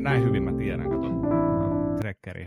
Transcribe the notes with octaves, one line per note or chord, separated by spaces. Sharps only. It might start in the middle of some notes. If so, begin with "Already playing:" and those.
Already playing: C2 C3 A3 C4
C4 G4
C2
A3
C3
G4
C4 E4
A1
D4
E3 E4
G2
C4 D4